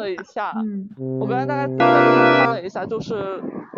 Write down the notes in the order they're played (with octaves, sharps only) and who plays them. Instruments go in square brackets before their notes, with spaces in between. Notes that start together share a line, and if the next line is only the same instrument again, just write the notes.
[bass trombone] C3
[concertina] A#3 [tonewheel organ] D4 B4 E5 [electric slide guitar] F4